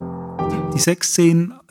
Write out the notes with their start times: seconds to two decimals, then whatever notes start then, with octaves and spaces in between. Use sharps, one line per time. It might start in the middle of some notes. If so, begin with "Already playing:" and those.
Already playing: F1 F2 C3
0.39 F1 F2 D#3 G4 G5